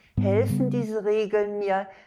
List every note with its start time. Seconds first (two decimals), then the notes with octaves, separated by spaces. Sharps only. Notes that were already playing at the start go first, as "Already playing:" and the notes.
0.17 G#2 G3 B3
0.49 C#3 G3 B3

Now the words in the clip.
helfen diese Regeln mir,